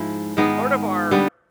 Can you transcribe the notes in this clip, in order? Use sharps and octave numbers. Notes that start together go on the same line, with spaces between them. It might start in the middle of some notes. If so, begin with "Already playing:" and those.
Already playing: G#2 F3 G#3 E4
G#2 D#3 G#3 B3
D3 G3 B3